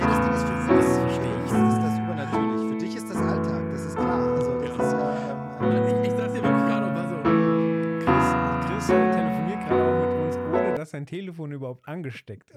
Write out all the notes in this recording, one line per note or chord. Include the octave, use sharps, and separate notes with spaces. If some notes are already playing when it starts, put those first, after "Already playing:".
Already playing: E2 C#3 A3
E2 B2 F#3 C#4 E4
A2 A3 F#4
A3 E4 A4
F#2 E3 A3
E2 B2 B3 A4
C#3 A3 F#4 B4 E5
A2 F#3 B3
C#3 A3 C#4
E3 A3 E4
E2 C#3 F#3
F#3 A3 F#4 C#5
F#2 F#3 B3
F#3 B3 A4 C#5 E5